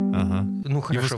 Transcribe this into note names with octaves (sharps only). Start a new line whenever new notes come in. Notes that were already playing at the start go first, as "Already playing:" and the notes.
Already playing: G3 B3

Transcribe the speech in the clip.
Ага. Ну, хорошо.